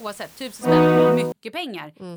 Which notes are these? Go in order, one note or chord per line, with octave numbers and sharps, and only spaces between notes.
E3 B3 D#4 F#4 B4